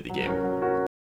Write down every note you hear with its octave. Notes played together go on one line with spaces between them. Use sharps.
F#3
C#4 F#4 A#4
F#3
C#4 F#4 A#4